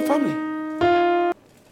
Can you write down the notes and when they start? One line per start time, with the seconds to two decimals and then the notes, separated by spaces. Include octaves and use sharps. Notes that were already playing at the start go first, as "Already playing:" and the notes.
Already playing: D#4
0.81 F4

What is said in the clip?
family.